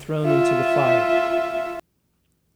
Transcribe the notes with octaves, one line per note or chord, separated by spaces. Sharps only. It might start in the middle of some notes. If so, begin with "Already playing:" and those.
F4 E5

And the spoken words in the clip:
thrown into the fire.